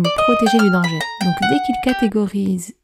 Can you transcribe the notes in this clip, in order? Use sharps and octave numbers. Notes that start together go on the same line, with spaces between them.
D5
D#5
G5
F6
B5
A#5
G5
F#5
G4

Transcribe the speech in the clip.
nous protéger du danger. Donc dès qu'il catégorise